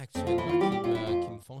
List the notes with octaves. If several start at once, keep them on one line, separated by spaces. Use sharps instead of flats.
F2 C4
F4
E3 E4
F4
G3 G4
G4
C3 F4
E4
F2 F4